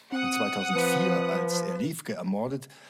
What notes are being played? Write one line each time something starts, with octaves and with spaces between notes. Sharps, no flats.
C4 F#5 D#6
F3 B4